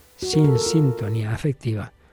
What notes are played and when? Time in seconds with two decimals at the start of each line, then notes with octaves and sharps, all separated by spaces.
0.22 F#4
0.33 A#4
0.44 A4
0.55 A#4
0.66 F4